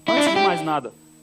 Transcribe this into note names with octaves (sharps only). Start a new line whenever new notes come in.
E4
D4
E4
G4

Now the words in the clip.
Antes de mais nada,